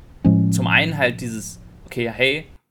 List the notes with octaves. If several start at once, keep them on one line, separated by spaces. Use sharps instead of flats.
A2 F3 G#3 C#4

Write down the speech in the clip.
zum einen halt dieses, okay, hey,